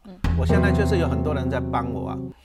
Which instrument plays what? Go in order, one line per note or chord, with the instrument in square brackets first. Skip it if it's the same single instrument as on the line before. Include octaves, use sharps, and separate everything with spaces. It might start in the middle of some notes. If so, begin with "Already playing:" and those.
[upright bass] E2
[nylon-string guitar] C3 F#3 B3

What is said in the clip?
嗯，我现在就是有很多人在帮我啊，